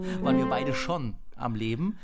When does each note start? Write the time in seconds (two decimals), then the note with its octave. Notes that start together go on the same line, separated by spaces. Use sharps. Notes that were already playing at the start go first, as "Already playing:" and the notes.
Already playing: F#3
0.22 A3 C4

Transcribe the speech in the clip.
waren wir beide schon am Leben.